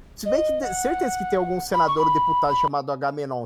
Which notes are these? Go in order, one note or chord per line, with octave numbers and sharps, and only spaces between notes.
D#5
F#5
B5
C#6
B5
B5